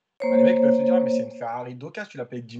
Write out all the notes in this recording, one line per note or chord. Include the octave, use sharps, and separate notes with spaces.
A#3 C5 C#5